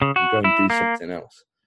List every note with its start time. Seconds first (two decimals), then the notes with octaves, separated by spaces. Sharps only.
0.02 C#3
0.16 F#4
0.44 E4
0.70 A#3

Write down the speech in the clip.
and go and do something else.